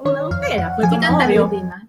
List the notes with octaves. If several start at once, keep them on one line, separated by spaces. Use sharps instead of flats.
D#3 C#5
F2 F5
F2 F#5
F3 G#5
F2
G#5
F2